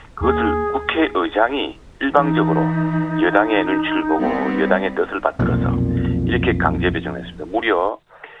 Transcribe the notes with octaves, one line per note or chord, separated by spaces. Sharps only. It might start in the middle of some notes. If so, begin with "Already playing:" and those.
D#2 A#3 G#4
E3 D#4
G3 B3 C4
B1 F2 A#2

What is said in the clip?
그것을 국회의장이 일방적으로 여당의 눈치를 보고 여당의 뜻을 받들어서 이렇게 강제 배정했습니다. 무려